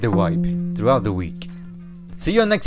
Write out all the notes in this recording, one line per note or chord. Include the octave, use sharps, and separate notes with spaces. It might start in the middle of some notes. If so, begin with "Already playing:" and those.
F3
E3
F3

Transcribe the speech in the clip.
the vibe throughout the week. See you on next